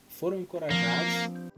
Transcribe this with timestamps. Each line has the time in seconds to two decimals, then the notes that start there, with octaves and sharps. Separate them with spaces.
0.70 F3 A#3 C4 D4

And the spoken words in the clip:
foram encorajadas